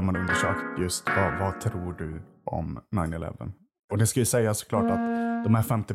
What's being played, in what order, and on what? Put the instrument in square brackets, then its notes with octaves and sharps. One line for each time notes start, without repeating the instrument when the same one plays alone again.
[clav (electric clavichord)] A#3
F3 G#3 A#3 B3 C#4
F#3 A3 A#3 D4 F4 F#4
[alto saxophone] A#3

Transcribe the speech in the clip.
man undersökt just vad, vad tror du om 9-11? Och det ska ju sägas såklart att de här 50